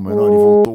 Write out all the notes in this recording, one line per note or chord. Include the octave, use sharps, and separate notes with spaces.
G#3